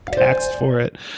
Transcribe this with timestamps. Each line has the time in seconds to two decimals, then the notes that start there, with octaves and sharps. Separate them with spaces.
0.08 F5
0.13 D5
0.17 C5
0.22 G#5